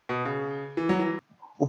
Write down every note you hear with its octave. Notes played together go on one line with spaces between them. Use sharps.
B2
C#3
E3
F#3
E3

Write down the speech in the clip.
o